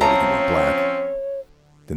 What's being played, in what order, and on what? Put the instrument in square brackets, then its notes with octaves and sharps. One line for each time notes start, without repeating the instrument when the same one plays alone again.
[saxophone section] F3 C4 C#4 [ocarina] C#5 [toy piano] E5 A5 [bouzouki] A#5